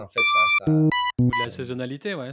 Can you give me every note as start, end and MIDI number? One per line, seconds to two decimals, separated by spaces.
0.18 0.58 86
0.67 0.89 51
0.92 1.10 83
1.19 1.29 47
1.33 1.44 83